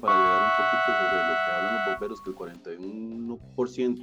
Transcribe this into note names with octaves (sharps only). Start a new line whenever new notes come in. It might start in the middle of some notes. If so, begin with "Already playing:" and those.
E5 F#5 C#6